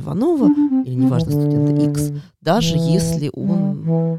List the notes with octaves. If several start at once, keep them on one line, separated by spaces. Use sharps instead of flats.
D4
D4
C4
C4
E3
D3
E3
G3
E3